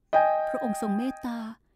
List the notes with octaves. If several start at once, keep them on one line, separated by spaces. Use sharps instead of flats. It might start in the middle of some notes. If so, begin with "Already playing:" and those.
D#5 G5 G#5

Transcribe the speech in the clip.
พระองค์ทรงเมตตา